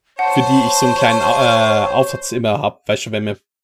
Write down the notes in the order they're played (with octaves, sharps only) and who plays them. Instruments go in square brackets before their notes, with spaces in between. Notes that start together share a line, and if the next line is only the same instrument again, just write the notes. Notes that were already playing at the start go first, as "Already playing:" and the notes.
[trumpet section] C5 [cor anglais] C#5 [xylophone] F#5 [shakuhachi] A5